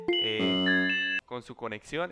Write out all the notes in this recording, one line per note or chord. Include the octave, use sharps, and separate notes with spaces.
C7 F#7
F#2
G#6 A6
E7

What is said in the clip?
eh, con su conexión.